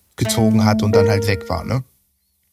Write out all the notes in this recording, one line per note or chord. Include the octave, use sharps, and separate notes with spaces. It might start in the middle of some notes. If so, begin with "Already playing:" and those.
A3
A#4